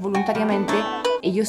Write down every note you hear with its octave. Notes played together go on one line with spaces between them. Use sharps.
F#4 G5 G#5
F3 G3
B3 D4 A4
A3 A#3 D4 E4 C#5
B3
B4